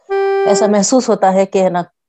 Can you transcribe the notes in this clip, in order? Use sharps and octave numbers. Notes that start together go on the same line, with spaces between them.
G4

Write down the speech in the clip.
ایسا محسوس ہوتا ہے کہ ہے نا